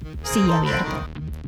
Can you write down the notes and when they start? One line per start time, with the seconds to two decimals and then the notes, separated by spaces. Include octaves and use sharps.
0.23 A#3 C4 G#4
0.47 D#4 A4 C5
0.65 D3 C4 B5
0.82 D#3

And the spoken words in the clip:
sigue abierto.